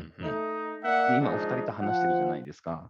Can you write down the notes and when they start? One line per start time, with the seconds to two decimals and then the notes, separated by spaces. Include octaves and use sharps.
0.24 A3 D#4
0.84 A#3 D5 E5 F#5
1.21 F3 G#3 D4 D#4 G#4
1.82 F3 F#5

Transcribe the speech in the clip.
で今お二人と話してるじゃないですか。